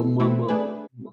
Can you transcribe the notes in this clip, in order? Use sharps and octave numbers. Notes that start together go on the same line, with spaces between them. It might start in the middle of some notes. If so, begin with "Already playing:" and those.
Already playing: E3 A3 C4 E4
E3 A3 C4 E4
A3 D4 G#4 B4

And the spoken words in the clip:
uma, uma, uma